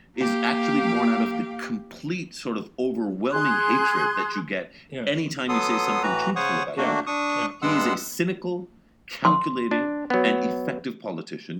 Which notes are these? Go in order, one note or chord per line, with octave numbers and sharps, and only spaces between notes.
A#3 G4 F5
G#4 C6 F#6 G#6
F#3 B3 A4 C6 D#6
A2 E3 F#4 B4 A#5
C#3 C5 C#5 F#5 C#6 D#6
A3 A#3 D4 F#4
D4 C#6 D#6
G2 G#3 B3 F#5 C6 E6
C6
D4
F#3 B3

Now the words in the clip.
is actually born out of the complete sort of overwhelming hatred that you get Yeah. anytime you say something truthful about Yeah. the man. yeah, He is a cynical, calculating, and effective politician.